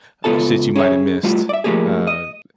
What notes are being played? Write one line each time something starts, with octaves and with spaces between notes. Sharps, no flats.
C#2 D#3 B3 F4 A4 A5
C#4 G#4 C#5 E5
G3 A3 F4
D5 E5
F3 A3 A#3 G4 G#4
D#5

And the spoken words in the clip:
uh, shit you might have missed. Uh,